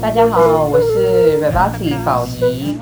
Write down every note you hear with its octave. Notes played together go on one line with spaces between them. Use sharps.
A#4
B4
A#4
B4
A#4
A4
A#4
B4